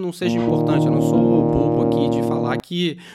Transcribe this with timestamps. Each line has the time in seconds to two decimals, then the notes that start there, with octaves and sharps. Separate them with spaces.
0.24 A#2 A#3
0.47 D#3
0.70 D#3
0.93 C#4
1.14 A#3
1.37 D#3
1.59 D#3
1.82 C#4
2.05 A#3
2.27 D#3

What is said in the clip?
não seja importante, eu não sou bobo aqui de falar que